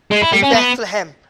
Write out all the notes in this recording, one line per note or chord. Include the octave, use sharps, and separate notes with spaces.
G#3
E4
G3
C#4
B3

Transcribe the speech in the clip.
in Bethlehem